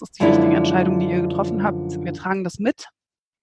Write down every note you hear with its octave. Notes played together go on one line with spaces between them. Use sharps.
F#2 D3 F3 G#3 D4 E4